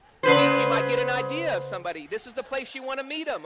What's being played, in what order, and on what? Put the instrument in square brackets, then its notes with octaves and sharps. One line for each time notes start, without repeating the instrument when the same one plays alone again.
[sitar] C#3 B4 C5